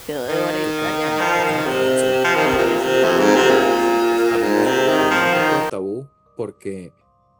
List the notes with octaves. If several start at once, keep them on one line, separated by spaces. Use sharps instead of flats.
D#3
F3
D#3
C3
F3
D#3
C3
A#2
C3
F2
G#2
C3
A#2
G#2
C3
D#3
F3
D#3